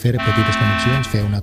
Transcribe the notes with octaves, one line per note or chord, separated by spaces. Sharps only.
A3 C4